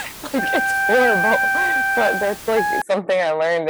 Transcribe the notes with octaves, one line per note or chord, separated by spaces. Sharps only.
G5
G#5